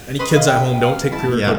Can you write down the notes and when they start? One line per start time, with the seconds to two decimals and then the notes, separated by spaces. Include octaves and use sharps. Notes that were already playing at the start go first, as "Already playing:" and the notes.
0.19 B4 B5 C6 D#6
0.32 D#5 F5
0.47 G5
0.84 F5
1.12 E4 A5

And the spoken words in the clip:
Any kids at home, don't take pre-workout Yeah.